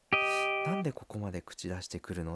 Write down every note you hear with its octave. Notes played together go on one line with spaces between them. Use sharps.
G4 D#5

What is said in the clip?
なんでここまで口出してくるの？